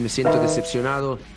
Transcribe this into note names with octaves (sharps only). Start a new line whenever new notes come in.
D#3 B4 E5 B5